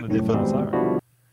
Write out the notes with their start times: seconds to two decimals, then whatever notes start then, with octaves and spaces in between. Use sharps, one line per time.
0.07 C2 F#2 A2
0.34 D#2 G#2 B2 G3 C4
0.73 B2 D3 F3 G3 E4 F#4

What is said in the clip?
de défenseur.